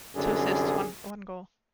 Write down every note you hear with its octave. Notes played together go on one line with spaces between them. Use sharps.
C2 F#2 D3 G#4